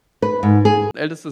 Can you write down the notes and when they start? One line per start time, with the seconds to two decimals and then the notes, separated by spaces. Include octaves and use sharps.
0.22 B4
0.43 G#2
0.65 G#4